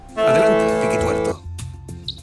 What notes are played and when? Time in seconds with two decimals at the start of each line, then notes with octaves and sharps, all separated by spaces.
0.18 A2 E3 A3